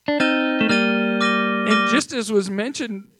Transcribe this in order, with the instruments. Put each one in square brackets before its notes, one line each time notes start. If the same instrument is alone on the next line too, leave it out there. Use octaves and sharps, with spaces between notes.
[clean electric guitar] D4
[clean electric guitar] C4 D#4 [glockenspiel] F6 A6 D#7 G7
[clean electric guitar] A3
[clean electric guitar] G3 A#3 [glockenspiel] F6 A6 D#7 G7
[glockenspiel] D6 F6 A#6 D#7 G7
D6 F6 A#6 D#7 G7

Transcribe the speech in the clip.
And just as was mentioned